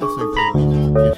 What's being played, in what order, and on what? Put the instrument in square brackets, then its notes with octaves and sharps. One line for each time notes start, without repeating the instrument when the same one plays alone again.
[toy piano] D4 G#4 C#6
D#4 A4
[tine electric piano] A#5 B5
D2
[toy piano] A4 C#5 E5